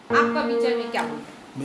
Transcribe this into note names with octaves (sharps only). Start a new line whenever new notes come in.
A#3